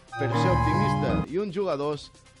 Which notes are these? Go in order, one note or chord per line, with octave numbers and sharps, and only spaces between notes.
A#2 G5 D#6
D#3 A#3 C#4 G#5 B5 C6
D2
G2 C#3
C2 F2 D#3 D#6